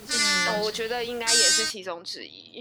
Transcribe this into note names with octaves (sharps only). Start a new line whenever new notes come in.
D4
D#4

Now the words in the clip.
哦，我觉得应该也是其中之一。